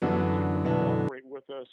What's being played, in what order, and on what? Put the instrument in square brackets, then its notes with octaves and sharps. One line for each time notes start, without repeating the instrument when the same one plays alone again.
[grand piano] F#2 E3 B3 D4 F#4 [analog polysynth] D3
[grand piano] F#2 E3 B3 D4 F#4 [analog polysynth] B2